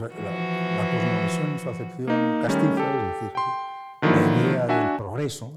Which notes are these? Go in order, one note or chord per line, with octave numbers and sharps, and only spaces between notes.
E3 F3 F#4
A#3 D#4
D#3 G3 A3 C#4
G4 A4
G5 C6
D3 D#3 F3 F#3 A#3 E4
D4 F#4 E5 G#5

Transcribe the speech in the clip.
a, la, la cosmovisión en su acepción castiza, es decir, la idea del progreso,